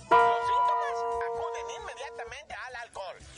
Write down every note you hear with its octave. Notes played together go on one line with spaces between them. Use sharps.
A#4 F5 B5 D6